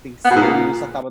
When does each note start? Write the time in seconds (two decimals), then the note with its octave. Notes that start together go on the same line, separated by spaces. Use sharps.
0.25 B3
0.30 B2
0.36 G#2
0.41 A#2